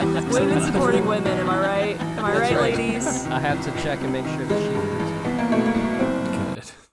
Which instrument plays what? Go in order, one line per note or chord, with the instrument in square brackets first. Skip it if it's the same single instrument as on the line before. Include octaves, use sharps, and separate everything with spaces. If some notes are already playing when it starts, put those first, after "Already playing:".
[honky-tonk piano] E2 G3
C#3
G3
E2
B2 F#3
G3
F#3
B2
B1
A1
A1
A1
C#2 G3
C#2
C#2
C3
D#3
C2
C#2
C3
D#3
A1 G#3
G2
A1
C2 B3
A#3
B2 A3
A#3
C2
F#1 C4
F#1